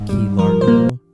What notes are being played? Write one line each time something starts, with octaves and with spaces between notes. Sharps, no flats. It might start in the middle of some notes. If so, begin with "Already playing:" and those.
Already playing: G#2
G3
F3 A#4
C5
A#3